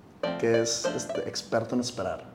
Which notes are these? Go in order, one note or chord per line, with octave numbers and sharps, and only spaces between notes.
F3 A3 C4 D5
D5
F3 A3 D4 C5
E5
D5